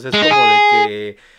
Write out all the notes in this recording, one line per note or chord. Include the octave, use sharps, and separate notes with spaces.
G#3
D#4
G#4